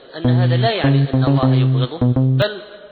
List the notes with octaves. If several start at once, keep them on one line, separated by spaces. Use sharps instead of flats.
B2
C#3
C3
C#3
C3
B2
C3